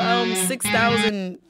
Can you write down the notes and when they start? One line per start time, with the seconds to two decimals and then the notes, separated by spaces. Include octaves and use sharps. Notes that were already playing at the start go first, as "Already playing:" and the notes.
Already playing: F#3
0.65 G#3
0.77 G#3
0.90 G#3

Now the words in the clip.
um six thousand